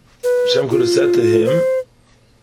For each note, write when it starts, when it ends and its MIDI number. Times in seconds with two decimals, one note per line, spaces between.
0.24 0.61 71
0.71 1.43 65
1.45 1.79 72